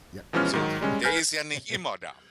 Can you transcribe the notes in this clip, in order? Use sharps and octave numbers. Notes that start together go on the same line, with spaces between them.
B2 E3 F3 G#3 C#4 F6
G#2 D#3 F#3
G3 G#3 C#4
B4 G#5 F6 G6